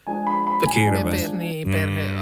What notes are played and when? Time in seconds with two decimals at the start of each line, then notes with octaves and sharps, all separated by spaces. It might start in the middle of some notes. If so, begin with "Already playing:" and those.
0.07 F3 G#3 D4 G#5
0.27 B5
0.47 B5
0.66 G#5
0.86 F3 G#3 D4